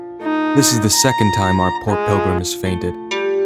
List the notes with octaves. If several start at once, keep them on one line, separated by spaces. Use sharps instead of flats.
D#4
A#5
G#3